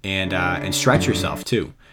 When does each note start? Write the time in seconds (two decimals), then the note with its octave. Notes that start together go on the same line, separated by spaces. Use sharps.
0.23 C#3 D4
0.95 F#2 A2 D3 F3 F#3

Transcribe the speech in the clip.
and uh, and stretch yourself too.